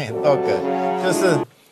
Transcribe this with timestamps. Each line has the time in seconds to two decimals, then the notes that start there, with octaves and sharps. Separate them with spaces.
0.10 F2 F#3 G3 A3 F#4 A4
0.60 C#3 F#3 C#4
1.04 A2 G#3 A3 D4 F4 F#4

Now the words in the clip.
log 就是